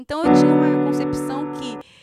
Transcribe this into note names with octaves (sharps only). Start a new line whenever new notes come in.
D3 F#3 B3 D4